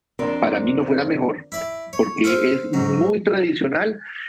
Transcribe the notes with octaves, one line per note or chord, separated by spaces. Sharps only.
F2 C4 D4 A#4 D5
E4 D5
C#5
F4 A4 C5 F5
G#2 F#3